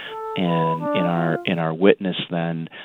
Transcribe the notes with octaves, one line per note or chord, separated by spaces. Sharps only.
A4
B4
D4
F4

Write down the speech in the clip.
and in our in our witness then